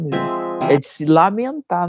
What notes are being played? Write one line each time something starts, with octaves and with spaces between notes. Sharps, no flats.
F3 G#3 C4 E5
C3 E3 G3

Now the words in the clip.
né? é de se lamentar.